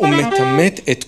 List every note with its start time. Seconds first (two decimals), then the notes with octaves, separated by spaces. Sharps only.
0.02 G4
0.12 E4
0.21 A#3
0.31 G4